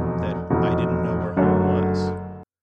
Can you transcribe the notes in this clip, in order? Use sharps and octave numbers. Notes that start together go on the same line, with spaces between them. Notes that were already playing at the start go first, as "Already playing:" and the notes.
Already playing: F1 E2 B2
F1 E2 B2
F#1 F#2 D3 F#3 A3